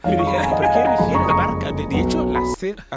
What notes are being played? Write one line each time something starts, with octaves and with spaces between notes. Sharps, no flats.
F2 D#3 G#3 C#5 F5
C#6
B5
A#5
G#5
D#5 F#5
F5 G#5
D#5 F#5
F#5 A#5
F#1 F2 F3 G#3 G#5 B5
A#5 C#6
D#6
A#5 C#6
B1 B2 F#3
B5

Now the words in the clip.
Me dijeron, ¿pero qué refieres? Barca. De, de hecho, la C,